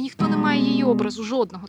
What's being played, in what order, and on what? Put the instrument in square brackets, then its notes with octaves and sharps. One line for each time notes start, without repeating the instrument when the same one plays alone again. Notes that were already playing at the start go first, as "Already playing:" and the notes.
[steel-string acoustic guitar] B2 G3 G#3